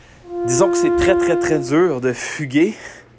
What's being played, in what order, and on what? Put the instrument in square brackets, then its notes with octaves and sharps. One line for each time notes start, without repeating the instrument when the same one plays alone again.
[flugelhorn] F4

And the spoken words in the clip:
disons que c'est très, très, très dur de fuguer,